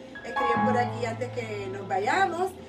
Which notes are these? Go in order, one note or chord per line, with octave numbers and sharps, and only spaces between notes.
G#6
G#5 C6 C#6 G#6
A2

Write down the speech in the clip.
escriben por aquí antes que nos vayamos.